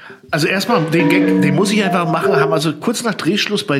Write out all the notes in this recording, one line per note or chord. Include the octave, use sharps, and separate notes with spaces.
B4
D4 A6
F#3 A#4
F5
G4 G#4 E5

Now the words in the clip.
Also erstmal, den Gag, den muss ich einfach machen, haben also kurz nach Drehschluss bei